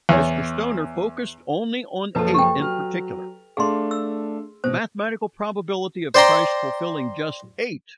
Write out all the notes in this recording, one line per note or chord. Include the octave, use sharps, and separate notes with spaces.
E2 C#5
F#1 F3 A4 B4 A5
G4 G5
F#3 F6
A3 D4 G#4 F5 C6
E6
B2 C5
C5 D5 G5 A#5 C6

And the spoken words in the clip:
Mr. Stoner focused only on eight in particular. The mathematical probability of Christ fulfilling just eight